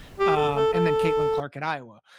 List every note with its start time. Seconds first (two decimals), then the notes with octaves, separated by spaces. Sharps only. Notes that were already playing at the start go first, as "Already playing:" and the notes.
0.19 G4
0.36 A4
0.56 A4
0.74 A4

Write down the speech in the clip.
um, and then caitlin clark at iowa.